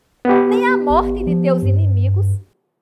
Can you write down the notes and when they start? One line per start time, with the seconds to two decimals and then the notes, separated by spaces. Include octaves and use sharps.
0.25 B3 G4
0.90 G#1
1.26 F3
1.62 G2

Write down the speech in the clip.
nem a morte de teus inimigos,